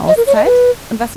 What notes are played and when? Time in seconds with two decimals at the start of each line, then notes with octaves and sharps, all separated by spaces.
0.08 D#5
0.17 A#4
0.27 C#5
0.36 D#5
0.45 B4